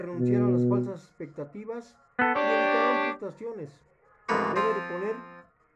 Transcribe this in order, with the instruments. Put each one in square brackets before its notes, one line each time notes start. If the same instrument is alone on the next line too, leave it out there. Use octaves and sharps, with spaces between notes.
[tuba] B2
[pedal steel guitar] B3 A4
[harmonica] D4 C#5 D5 [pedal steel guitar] G4
[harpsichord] A1 F2 G#2 A#3 B4 C#6
F3 C4 F4